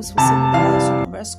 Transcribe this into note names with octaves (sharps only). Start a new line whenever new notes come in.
C3 A5
E3 G3 F5